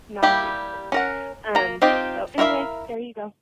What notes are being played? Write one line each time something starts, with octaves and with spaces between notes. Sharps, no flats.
G3 A#3 E4 G4
C#4 A#4 F#5
A#3 A#5
C4 D#4 F4 G4
E4 A#4 C#5 E5 F5